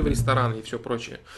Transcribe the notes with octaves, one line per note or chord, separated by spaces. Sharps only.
A#3
A2
A#2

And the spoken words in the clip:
в рестораны и все прочее?